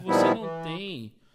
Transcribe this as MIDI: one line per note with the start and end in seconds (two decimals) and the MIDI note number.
0.08 0.32 46
0.08 0.32 51
0.08 0.32 53
0.08 0.32 55
0.08 0.32 59
0.08 0.32 64
0.41 0.76 52